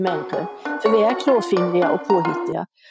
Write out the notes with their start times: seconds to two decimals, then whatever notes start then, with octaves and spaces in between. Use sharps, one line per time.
0.07 F#3
0.33 G#4
0.65 D4
0.86 C#5
1.10 F#4
1.28 F4
1.57 D5
1.82 D4
2.10 A#5
2.25 F4